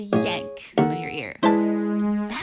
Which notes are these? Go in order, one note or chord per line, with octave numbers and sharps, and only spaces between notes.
A1 G#4 C#5
D#2 A4 F#5
G#3 E4 B4 C5 D5 A5